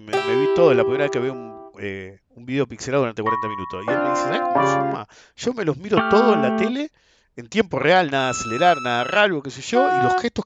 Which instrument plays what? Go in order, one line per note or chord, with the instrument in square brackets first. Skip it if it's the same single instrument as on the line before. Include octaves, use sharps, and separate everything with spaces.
[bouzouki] E4 G4
[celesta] B5 C#6 A#6
[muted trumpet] C4 [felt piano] D4 [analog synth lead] F4
[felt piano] C#3 G4 [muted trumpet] D5 [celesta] G#5 B5 C#6
[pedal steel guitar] A3 G4 F6
[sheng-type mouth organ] E6
F#4